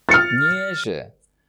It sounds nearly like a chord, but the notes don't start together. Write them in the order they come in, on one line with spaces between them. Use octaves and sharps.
A6 C#7 F6